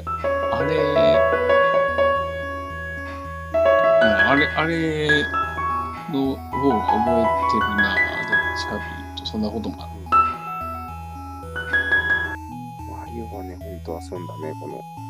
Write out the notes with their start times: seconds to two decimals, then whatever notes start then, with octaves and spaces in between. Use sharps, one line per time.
0.07 E6
0.24 C#5
0.43 C#5
0.60 B4
0.78 C#5
0.96 E5
1.14 C#5
1.32 B4
1.49 C#5
1.74 C#5
1.98 C#5
3.54 E5
3.65 C#5
3.84 E5
4.01 F#6
4.19 G#6
4.37 B6
5.09 G#6
5.34 E6
5.57 C#6
6.53 B5
6.70 F#5
6.88 G#5
7.07 E5
7.24 B5
7.42 C#6
7.61 F#6
7.78 G#6
7.97 B6
8.32 G#6
10.12 E6
11.56 F#6
11.73 G#6
11.92 G#6
12.10 G#6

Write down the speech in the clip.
あれ、うん、あれ、あれの方が覚えてるな、どっちかというと、そんなこともある。マリオはね、ほんと遊んだね、この